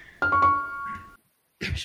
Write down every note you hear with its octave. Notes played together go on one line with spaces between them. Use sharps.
F6
C#6
C#6